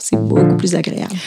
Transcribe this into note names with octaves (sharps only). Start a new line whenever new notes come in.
A2
A#2 D3 F3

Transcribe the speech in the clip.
C'est beaucoup plus agréable.